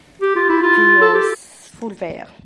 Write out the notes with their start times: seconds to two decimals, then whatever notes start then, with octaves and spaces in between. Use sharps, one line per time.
0.22 G4
0.36 F4
0.49 E4
0.62 F4
1.01 A4
1.14 G4